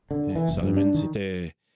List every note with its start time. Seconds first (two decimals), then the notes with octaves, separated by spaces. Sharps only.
0.11 D3
0.35 E3
0.49 F#1
0.63 G2
0.77 D4
0.94 D#3